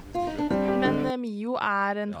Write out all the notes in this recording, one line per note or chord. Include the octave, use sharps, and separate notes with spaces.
F4
D#4
D4
G3 C4
G4
D3 G#3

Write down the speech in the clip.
de som ikke vet. Men uh, Mio er en Ja.